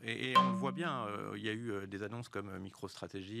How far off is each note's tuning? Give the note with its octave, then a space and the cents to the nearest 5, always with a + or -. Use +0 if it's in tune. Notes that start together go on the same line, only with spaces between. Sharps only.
F#3 +30 C6 +0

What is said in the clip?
Et, on le voit bien, euh, il y a eu euh, des annonces comme MicroStrategy,